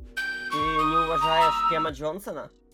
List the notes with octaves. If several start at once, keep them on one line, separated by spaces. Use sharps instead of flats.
G6
C#6
D#6
A#5
E6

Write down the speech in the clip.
Ты не уважаешь Кема Джонсона?